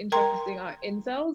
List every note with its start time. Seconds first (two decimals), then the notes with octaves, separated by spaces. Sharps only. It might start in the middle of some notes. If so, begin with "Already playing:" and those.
0.12 A#4 G5 A#5 C6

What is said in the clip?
interesting are incels,